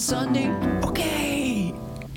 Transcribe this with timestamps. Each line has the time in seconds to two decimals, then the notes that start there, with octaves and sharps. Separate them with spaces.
0.08 A1 C3
0.26 B2
0.35 A2 G3
0.44 G2
0.62 A1 F#2
0.89 A2 G3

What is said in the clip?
Sunday? Okay.